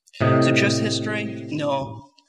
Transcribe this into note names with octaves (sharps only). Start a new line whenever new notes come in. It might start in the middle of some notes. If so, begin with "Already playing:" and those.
A2 C3 D#5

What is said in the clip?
Is it just history? No.